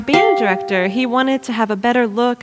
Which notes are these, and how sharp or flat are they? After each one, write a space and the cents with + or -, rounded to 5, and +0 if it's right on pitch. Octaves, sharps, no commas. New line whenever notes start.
G4 +0 F5 +0